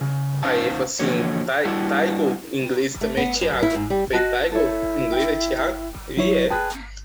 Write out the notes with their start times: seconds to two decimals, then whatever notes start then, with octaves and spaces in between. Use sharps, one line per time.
0.01 C#3
0.43 B3 C#4 D#4 C5 F5 A5
0.99 D3 E3 F3 A#3 F#4 C#5
1.65 G3 D4 E4 F#4
3.01 A3
3.17 B3
3.41 F#2
3.63 E4
3.75 G#2
3.90 G3
4.13 F#4 D#5 A5
4.52 E4 A4 C#5
5.12 G5
6.17 F#3 E4 C#5
6.50 G#4 B4 G5 A5